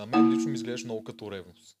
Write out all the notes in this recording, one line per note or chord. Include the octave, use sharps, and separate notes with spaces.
A#3 E4 F#5